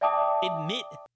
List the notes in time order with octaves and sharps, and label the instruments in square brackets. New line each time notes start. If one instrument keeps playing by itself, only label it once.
[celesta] D5 E5 G5 A5 D6 D#6